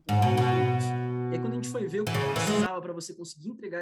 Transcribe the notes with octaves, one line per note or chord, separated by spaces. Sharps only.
G#2
B2
B2
E3
C#3
E3
G#3